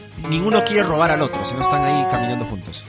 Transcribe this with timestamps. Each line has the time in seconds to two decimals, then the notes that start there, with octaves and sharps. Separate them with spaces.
0.24 D3
0.52 A#3
0.78 D#4
1.05 F3
1.33 C#4
1.61 F#4
1.87 F#3
2.14 D4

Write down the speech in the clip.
ninguno quiere robar al otro, sino están ahí caminando juntos.